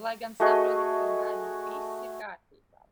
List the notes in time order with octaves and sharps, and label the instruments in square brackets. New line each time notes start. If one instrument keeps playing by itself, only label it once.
[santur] A3 F#4 G#4 D#5